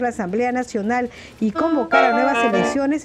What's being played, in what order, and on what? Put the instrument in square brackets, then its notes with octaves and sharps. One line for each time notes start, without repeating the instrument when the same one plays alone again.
[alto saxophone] E4
[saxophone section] F#4 A#4 E5 [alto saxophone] F5
[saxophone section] D4
F#2 A#3
[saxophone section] D2 D5 [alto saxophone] A#3